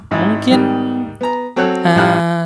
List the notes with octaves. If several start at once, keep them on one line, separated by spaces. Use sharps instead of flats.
G#1 G#2 E4
G#2 D#3 G3
B3 A#5
F#3 C4 A4 C#5 F#5 F#6
A1 G3 E4 F5 F#6